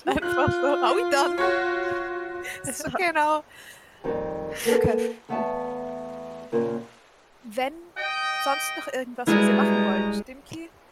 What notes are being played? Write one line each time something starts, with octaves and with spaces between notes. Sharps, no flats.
F4 F#6
F#4 C#5
F2 A#2 D#3 G3 C4
A#3 B3 A4
E2 A3 B3 E5 F5 A5
D#2 A#2 C#3 A#3 F4
D#5 G5
B2 G3 G#3 E4 A#5